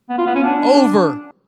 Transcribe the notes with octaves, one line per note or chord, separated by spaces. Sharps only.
B3
F4
B3
C#4
D4